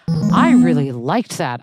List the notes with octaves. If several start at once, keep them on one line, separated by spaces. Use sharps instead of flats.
E3
D#3
G#3
F3
B3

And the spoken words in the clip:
I really liked that.